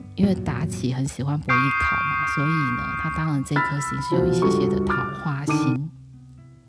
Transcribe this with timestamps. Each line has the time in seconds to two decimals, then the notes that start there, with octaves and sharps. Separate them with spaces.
0.23 G#1 F#2 A#2 F#3
1.49 C#6 D#6 F6 G6 C7 D7
3.56 B5 E6 F6 A6 B6
4.11 E2 B2 F3
4.42 C#2 G2 G3 F#4 A4 C#6
4.90 D6 F6 A6
5.47 D3 D#3 D6 D#7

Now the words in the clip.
因为妲己很喜欢伯邑考嘛，所以呢，他当然这颗星是有一些些的桃花星。